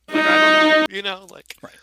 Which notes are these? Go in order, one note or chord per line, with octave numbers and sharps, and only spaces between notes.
D#4